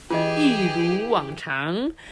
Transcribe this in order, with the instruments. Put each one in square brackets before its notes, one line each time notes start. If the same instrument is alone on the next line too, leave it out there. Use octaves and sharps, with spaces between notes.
[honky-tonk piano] E3 [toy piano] F4 D#5 [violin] G4 [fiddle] G#4